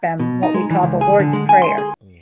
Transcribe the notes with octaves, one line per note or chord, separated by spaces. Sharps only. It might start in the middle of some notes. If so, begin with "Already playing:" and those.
B2
D#4
G#3
E3
C#2
G#4
D3
G#3
G#5
C6
G#4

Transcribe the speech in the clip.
them what we call the lord's prayer